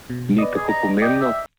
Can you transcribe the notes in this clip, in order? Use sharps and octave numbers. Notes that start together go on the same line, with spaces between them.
B2
B4 D5 D#5
G#4
A#5
G4 D5 D#5 G5
E5